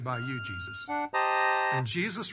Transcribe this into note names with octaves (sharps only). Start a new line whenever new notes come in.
F6
D4 F#5
G4 C5 D#5 A5 A#5 D#6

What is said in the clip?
by you, Jesus. And Jesus